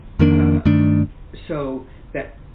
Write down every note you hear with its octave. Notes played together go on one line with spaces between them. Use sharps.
F2 D#3 A#3 D4
G2 D#3 A3 D4